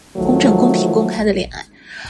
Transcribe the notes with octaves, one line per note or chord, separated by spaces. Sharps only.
D#3 F3 F#3 A3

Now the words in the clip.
公正公平公开的恋爱。